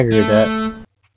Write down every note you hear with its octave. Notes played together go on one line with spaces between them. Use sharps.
A3